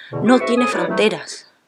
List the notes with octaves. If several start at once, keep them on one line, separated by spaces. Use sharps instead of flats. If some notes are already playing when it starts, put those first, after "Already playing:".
E2 B2 D3
C2 C4 F4 G4 C5 D6
G#2 C4 F#4 B4 E5 C#6
C#3 C4 A4 G#5 D#6
F#3 D#4 E4 B4 C#5 D5
C2 E3 F#3 G3 A3